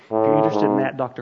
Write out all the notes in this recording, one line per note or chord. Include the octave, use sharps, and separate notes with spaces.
A2
G#2